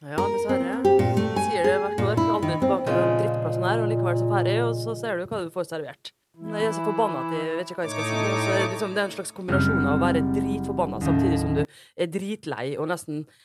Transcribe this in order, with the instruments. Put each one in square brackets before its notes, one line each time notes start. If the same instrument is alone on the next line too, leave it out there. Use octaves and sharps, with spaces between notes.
[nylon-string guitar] A#4
C4
G4
A#2
A3
G#5
G#4
A#2
E4
D#3
C4
[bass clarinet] A#2 [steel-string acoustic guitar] C#3 F3 G#3
[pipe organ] E3 E4
A2 A3 D#4 C#5 D6
[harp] F#1 G3 F6 [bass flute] C4
[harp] D#2 A2 [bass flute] C#4